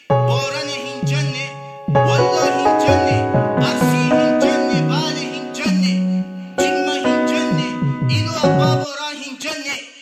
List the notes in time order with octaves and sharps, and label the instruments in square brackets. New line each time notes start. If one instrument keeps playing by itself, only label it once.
[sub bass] B2 [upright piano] G#4 C#5
[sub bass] C#3
C#3
[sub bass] B2 [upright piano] G#4 C#5
[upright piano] F#4 B4
C#4 F#4
D#4 G#4
[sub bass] F#2 [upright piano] C#4 F#4
[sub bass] G#2
[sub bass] B2 [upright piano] G#3 C#4
[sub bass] C#3 [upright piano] B3
[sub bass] D#3 [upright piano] B3
[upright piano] B3 D#4
C#4 F#4
[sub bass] D#3
F#3
[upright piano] C#4 F#4
B3 D#4
[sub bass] D#3
C#3
B2
G#2
[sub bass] D#3 [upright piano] C#4 F#4
[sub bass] C#3
B2